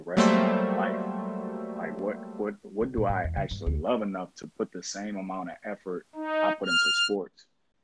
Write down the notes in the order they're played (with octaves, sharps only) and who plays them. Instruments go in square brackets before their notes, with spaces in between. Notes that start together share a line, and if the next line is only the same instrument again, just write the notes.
[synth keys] F#3 G3 A3 A#3 C5 E5
[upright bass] D3
A#2
G#2
E2
C#3
G2
D2
[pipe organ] D#4
F6